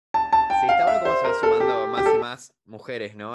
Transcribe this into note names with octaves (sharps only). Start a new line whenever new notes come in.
A5
A5
G5
F5
E5
C5
A#4
A4
G4
G4
A4